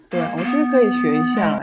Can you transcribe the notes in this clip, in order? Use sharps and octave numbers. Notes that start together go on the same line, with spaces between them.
A#3
A#3
B3
G#3